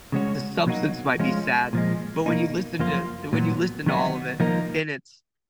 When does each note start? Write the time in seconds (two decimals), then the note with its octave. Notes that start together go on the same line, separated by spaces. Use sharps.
0.12 C#3 G#3 C#4 F#4 C#5
0.66 B2 F#3 A#3 D#4 F#4
1.19 F3 G#3 C#4 F4
1.73 A#2 F3 G#3
2.26 B2 A#3 D#4
2.80 F#2 F3 A#3 F4
3.33 A#2 F#3 B3
3.86 D#3 F#3 B3 D#4 F#4
4.40 F3 A#3 D#4 A#4